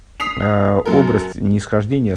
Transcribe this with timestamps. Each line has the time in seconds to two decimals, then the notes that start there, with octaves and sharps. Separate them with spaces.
0.20 D#6 B6 C7 F7
0.86 F#2 F#3 A4 A#4